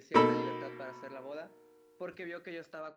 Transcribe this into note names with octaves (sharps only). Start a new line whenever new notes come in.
B2 A#3 D#4 A4 B5 E6